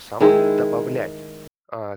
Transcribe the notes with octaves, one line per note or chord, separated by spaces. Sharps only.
D#3 G#3 E4 G#4